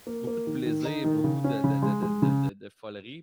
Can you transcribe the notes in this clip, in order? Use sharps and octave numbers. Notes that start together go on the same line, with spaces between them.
A#3
A#3
D#3
D#3
D#4
D#3
C#3
C#4
C#3
G#3
G#3
C#3